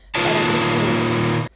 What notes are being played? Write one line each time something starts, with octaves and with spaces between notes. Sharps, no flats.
A#2 D#3 F4 B4 C#5 A5